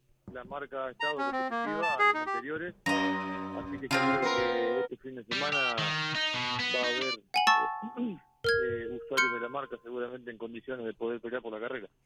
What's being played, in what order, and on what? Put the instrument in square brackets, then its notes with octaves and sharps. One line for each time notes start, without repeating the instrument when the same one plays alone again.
[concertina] A#5
C#4
C4
A#3
G#3
A5
G#4
D#4
G4
[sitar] F#2 [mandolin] D#5 A#5
[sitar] C3 [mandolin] C4 F4 F5
[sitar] B3 A#4
[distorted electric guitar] G3
G4
D#3
D#4
B2
B3
D#4
D5
[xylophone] F#5 G#5 F#7
A5 C#6 E6 A6
A#4 F6 G#6
C6 F6 G6 C#7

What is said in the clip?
la marca ha estado competitiva años anteriores, así que yo creo que este fin de semana va a haber... Eh, eh, usuarios de la marca seguramente en condiciones de poder pelear por la carrera.